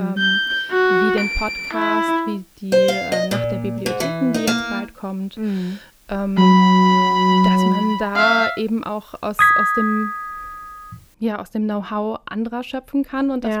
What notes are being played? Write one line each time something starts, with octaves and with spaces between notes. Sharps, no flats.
G6
F#4
D7
E4
C5
F5
D#5
A#2
G#2
E3
D#4
A#3
F#3 B5
E5 F5
D#6 G#6 B6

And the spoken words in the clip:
ähm, wie den Podcast, wie die äh, Nacht der Bibliotheken, die jetzt bald kommt, mhm. ähm, dass man da eben auch aus, aus dem ja, aus dem Know-how anderer schöpfen kann und dass ja.